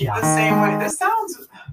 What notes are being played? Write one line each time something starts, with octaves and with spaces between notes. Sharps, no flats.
D#3
G#3